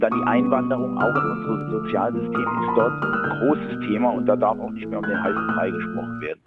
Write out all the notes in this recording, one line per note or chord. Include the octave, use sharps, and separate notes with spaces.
B2 C#6 D#6
G3 B3
B2
G3 B3
D3 D#6 F6
D6 E6
F3 A3
D3
F3 A3
A#2
F3 A#3
A#2 D#6 F6
A#5 C6
F3 A#3 A#5 C6
A5 B5
D3 D#6 F6
G3 A#3 D#6 F6
E6 F#6
D3 F6 G6
G3 A#3
B2
G#3 B3
B2
G#3 B3
A2
E3 A3
A2 F#6 G#6
F6 G6
E3 A3 E6 F#6
D#6 F6
A#2 E6 F#6
F3 A3
A#2